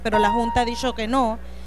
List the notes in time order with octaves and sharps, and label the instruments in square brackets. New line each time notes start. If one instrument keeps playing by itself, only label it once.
[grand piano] A#5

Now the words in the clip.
pero la Junta ha dicho que no.